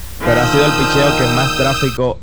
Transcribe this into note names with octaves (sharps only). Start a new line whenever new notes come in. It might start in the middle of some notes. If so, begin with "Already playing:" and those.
A#1 A#2 D#3 F3 D#6 E6 G6